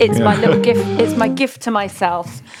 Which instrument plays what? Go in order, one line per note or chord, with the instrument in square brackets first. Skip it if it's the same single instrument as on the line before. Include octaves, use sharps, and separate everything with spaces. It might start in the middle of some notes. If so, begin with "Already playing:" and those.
Already playing: [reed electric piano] G#2
G#4
D#3
G4
G3 A#4
A#4
G#2
G4
F3 D#4
C4
F3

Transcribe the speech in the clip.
It's, my Yeah. little gift. It's my gift to myself